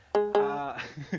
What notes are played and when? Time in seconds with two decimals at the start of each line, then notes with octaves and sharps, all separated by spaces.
0.15 G#3
0.35 G#3